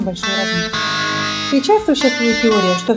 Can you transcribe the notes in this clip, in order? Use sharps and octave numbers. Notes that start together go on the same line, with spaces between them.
A3
D#3 G#3
D4
F#4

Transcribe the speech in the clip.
большой размер. Сейчас существует теория, что